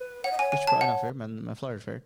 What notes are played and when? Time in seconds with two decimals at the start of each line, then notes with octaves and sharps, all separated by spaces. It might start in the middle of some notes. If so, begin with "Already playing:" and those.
Already playing: B4
0.24 C#5 F#5
0.31 D#5
0.39 C#5 G#5
0.52 G#5
0.67 A5
0.81 F#5